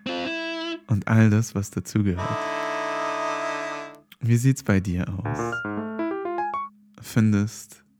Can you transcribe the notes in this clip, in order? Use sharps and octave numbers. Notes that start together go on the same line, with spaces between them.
C4 F4
E4
D3 D#4 E4
D2
A#2
F6
G#2
A3
E4
G4
F4
G#5
C#6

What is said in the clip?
Und all das, was dazugehört. Wie sieht's bei dir aus? Findest